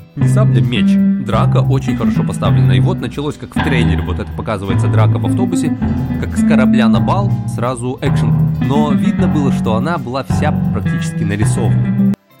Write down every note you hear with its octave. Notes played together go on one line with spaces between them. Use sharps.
C2 C3 B3
G3
C2 B2
B3
A3
E3
C2 C3 B3
E1 D#2 B3
A1 A2 B3
B3
A3
B3
C4
B3
C4
B3
F#1 E2 C3 A3
B3
A3
B1 A2
E1 D#2
B3
A3
G3
F#3
F#1 F#2 F#3
F#1 F#2 E3
E3
B1 B2 E3
F#3
G3
G3
G3